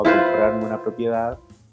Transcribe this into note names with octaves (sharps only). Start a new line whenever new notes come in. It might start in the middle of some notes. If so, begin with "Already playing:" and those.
E4 F4 B4 C5